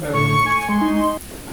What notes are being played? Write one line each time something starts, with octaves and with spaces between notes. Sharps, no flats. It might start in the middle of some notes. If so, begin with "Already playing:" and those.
A2 C#6
G#5
G#3 C6
D#4